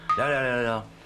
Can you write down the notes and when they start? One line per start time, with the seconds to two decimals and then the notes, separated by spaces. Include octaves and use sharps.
0.09 D#6